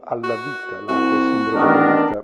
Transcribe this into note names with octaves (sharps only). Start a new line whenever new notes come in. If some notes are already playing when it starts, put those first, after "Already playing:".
F#4
C2 F#4
A1 D#3 B3 D4 A#4